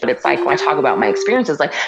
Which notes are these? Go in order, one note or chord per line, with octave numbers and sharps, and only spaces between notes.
F4
F4
F#4
G4